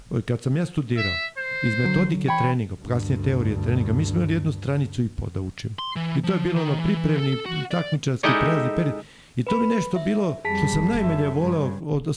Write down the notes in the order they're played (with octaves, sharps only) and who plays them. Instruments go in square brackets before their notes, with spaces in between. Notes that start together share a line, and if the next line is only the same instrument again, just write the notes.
[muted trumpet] E5
C5
[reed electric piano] C2 D3 F#3
[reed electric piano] E3 G5 B5 [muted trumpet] C#5
[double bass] D2 G2
[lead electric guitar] C6
E3
F3
D#3
E3
A4
F#4
D5
[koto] G#3 D#4 E4 G4 A4
[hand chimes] B4 B5
E5
[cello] F2 G3 [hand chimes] G#4 A5 B6
[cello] F#2 E5
G2 C#3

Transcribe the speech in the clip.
Kad sam ja studirao, iz metodike treninga, kasnije teorije treninga, mi smo imali jednu stranicu i po da učimo. I to je bilo ono pripremni, takmičarski, prelazni period. I to bi nešto bilo što sam najmanje voleo od